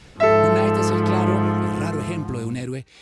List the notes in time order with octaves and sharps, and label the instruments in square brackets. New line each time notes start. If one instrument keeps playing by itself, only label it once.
[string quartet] G#2 F3 [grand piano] A4 E5